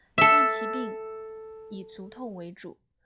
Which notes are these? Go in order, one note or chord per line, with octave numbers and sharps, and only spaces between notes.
A4 E5